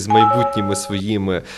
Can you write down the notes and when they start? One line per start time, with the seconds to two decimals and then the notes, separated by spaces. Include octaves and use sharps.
0.10 G#5
0.20 E6
0.31 C#5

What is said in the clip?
з майбутніми своїми